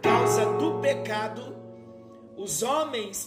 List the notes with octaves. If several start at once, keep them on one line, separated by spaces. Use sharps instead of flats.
A#2 F#3 A3 F#4 G#4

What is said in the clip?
causa do pecado, os homens